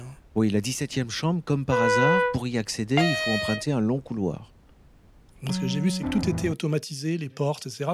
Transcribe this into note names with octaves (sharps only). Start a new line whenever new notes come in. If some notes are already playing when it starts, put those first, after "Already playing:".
B4
D#5 F5
F#3
F1 E2 C4 D4
D#1 F2 A2 E3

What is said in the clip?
Hein. Oui, la 17e chambre, comme par hasard, pour y accéder, il faut emprunter un long couloir. Moi, ce que j'ai vu, c'est que tout était automatisé, les portes, etc.